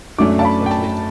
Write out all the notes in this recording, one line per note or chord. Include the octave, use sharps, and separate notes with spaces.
F#2 F#3 A3 D4 D6
A5
B5
G5
A5